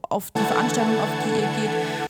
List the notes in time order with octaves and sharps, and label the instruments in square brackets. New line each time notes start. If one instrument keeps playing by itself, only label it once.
[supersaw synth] D3 E3 A3 F#5 A5 G#6